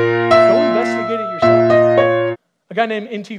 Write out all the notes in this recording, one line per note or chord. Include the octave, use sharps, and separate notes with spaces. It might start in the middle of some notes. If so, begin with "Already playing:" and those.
Already playing: A#2 A#4
E5
A#2 E5
D#5
C#5